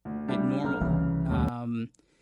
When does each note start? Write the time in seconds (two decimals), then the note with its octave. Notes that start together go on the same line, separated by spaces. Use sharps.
0.05 D2
0.28 G3 D4 E4
0.64 B1 A#5 F6
0.81 C2 C#3 E3
1.30 D#2 A2 C#3 G3